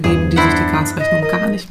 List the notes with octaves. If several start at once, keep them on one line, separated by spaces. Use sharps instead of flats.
E2 G2 F3 G#4
D4 E4 C5 F#5
D#5
A#4 D#5